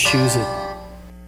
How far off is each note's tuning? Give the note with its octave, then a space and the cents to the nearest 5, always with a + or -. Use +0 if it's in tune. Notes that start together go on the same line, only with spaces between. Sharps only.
G3 +5 D4 -35 F4 +0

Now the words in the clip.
choose it.